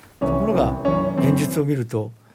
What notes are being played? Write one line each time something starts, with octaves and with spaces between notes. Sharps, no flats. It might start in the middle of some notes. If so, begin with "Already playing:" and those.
C2 C3 E3 C#4
C2 C3 E3
F#2 E3 C#4
F#2 E3 C4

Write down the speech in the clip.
ところが、現実を見ると、